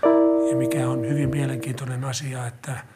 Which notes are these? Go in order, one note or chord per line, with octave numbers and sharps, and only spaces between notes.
E4 A#4 D5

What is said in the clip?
ja mikä on hyvin mielenkiintoinen asia, että